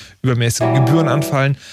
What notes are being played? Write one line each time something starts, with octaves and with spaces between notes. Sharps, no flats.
E3 F#3 G3